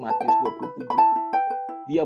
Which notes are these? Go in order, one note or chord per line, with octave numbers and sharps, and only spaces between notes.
B4 A5
G5
E4 A5
E4 B5
B4 B5
B4
B5
E4 A5
E4
B4 G5
B4
E4